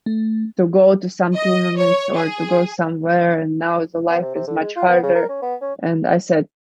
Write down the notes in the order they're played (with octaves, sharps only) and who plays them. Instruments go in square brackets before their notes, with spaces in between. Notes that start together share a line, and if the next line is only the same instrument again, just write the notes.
[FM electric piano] A3
[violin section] D#5
C#5
G#4
[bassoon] B3
C3
C3
D3
G#3
F4
B3
C#3
A#4
C#4
B3
C#4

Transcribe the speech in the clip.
to go to some tournaments or to go somewhere and now the life is much harder and i said